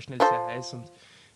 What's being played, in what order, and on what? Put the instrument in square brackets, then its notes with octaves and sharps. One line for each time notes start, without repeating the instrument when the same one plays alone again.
[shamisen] F3 A4 C5